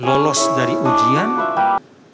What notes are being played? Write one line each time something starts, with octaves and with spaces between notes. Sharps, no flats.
C#4 G#4 G#5
E4 C#5 E5
D4 D#5 C#6
F#4 D6
F4 B4 E5
G3 A#3 G4 B4